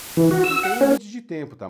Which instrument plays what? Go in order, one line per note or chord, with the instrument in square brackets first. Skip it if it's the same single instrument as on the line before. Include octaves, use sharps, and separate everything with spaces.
[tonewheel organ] E3
F#4
E6
F#5
C#4